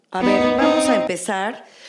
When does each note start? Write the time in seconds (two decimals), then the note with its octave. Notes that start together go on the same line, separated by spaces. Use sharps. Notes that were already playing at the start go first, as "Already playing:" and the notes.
0.21 B3 D#4
0.57 C4 D#4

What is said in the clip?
A ver, vamos a empezar